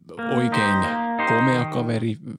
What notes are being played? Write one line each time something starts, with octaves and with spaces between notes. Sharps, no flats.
A#3
D#4 G4 C5
A#3
D#4 G4 C5
D#3